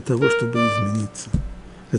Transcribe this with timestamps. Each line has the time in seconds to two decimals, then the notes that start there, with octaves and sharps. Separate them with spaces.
0.22 A#4
0.56 D5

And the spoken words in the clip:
того, чтобы измениться, для